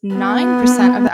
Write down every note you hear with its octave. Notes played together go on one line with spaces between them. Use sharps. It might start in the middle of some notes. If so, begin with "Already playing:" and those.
B3